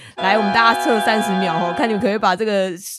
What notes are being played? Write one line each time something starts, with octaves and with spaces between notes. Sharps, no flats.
B3 F#4 E5 F5 G5 G#5